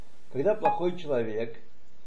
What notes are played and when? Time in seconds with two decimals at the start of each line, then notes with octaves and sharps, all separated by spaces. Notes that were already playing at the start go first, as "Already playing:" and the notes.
0.65 G#5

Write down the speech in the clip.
Когда плохой человек